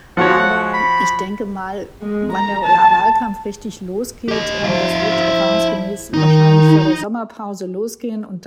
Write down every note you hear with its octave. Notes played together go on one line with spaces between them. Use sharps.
F3 F#4 C#5 F#5
B5
G#3
A#5
A5
G4 D#5
F3 E4 F5
D#3 D#4